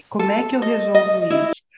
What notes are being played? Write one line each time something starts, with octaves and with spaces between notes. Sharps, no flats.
A4
D#5
D#5
E4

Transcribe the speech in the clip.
Como é que eu resolvo isso?